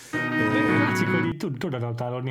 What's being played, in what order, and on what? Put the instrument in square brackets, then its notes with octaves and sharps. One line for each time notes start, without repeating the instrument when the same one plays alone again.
[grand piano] B2 D#3 [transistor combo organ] D#4
[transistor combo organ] D#4
[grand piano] C#3
[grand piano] B2 [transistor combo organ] D#4
[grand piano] A2 C#3 [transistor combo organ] F#3
[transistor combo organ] F#3
[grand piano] B2 [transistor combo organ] F#3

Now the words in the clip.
De látszik, hogy így tud, tud adaptálódni.